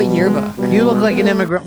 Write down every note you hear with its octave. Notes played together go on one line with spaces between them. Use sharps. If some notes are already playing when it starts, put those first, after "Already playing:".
Already playing: B2
G3
G#3
B2 G3
G#3
B3
A#3
A3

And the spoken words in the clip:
a yearbook. You look like an immigrant